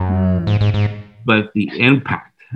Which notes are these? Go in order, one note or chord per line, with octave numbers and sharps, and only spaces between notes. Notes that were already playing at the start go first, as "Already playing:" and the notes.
Already playing: F#2
G#2
G#2
G#2